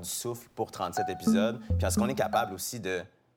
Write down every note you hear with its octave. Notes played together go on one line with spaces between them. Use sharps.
F#5
A3
F2
G#3
F#5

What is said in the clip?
du souffle pour 37 épisodes, puis est-ce qu'on est capable aussi de